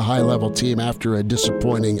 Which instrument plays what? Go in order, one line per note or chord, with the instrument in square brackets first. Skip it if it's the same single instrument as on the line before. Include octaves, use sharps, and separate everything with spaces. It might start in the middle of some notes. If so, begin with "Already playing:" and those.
[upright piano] A2 E3 G#3 C#5
A4
E2 D#3 G#3 C5
A4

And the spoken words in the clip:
high level team after a disappointing